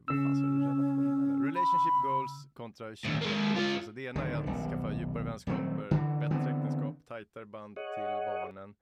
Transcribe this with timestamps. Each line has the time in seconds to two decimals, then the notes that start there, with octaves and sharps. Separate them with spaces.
0.08 C#3 C#4 E6
1.55 B5
3.05 D#2 A2
3.21 G#3 A#3
3.54 G#3 F4
4.16 D1 D3 D#3
4.46 D#1 B1
5.47 D#1 F#3 A3 C4
5.91 D3 E3
6.30 D3 E3 B3 C4
7.76 G#4 C#5 D#5 F#5